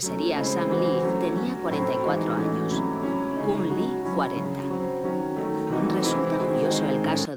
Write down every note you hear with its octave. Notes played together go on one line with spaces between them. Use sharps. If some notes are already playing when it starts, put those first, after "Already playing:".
F#3 A3 C#4
C#3 G#3 C4 E4
E3 C4 F#4
F#3 A3 C#4
F#3 C#4 F#4
A2 F#3 C4 E4
E3 G#3 D#4 F#4
E3 A3 C#4 F#4
C3 F#3 A3 C#4 E4
F#3 C#4 E4
C#3 G#3 D#4
F#3 C#4 F#4
F#3 C#4 E4
C#3 F#3 C#4
F#3 C4 F#4
D#3 F#3 C#4 F#4
D#3 F#3 A3
C3 E3 A3 D#4 F#4
E3 G#3 C4 E4
D#3 G#3 C4 F#4
D#3 G#3 C4
A2 G#3 C#4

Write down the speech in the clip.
sería Sam Lee, tenía 44 años. Kun Lee, 40. Resulta curioso el caso